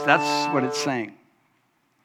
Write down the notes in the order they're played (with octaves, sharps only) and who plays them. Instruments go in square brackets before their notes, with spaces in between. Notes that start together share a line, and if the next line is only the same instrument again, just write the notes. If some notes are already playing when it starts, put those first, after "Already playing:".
Already playing: [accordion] D3
[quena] B5
A5